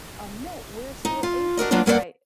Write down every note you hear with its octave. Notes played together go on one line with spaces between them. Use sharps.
D#4
F4
D4 F#4 A#4 D#5
F#3 A#3 B3 D4 F4
G2 A#3 F#4 D5 F#5